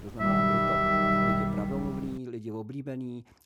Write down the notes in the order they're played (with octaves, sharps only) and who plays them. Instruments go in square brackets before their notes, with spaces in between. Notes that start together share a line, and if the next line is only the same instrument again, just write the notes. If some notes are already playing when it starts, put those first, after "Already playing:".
[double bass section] B1 D#3 G3 [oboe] E5